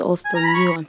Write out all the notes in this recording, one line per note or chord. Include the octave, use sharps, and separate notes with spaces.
G#5
A#5
B5
C#6